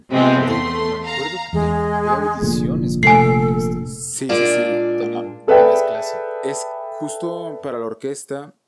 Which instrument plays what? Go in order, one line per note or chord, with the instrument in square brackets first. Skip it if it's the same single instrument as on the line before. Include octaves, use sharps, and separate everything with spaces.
[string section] C3 G#3 B3 C4 F4
E2 A3 C6
F5 A#5
[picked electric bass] E2 [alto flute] G#3
[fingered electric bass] F1 A#2 D3
[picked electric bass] C3 A3 [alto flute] A4 [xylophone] G#5 C7
[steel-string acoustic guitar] A#2 G#3 A#3 D4 F4 D5
[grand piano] G#4 A4 B4 D5 E5 G5